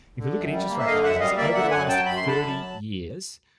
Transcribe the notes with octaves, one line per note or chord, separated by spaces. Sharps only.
D3
F#2
G3
A#3
E5
D3 D#5 F5
F#2 E5 F#5
G3 D#5 F5
A#3 D5 E5
D3 E5 F#5
F#2 F#5 G#5
F#3 G5 A5
F#2 B5
C6
D3 A5 B5
F#2
F#3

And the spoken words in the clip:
If we look at interest rate rises over the last 30 years,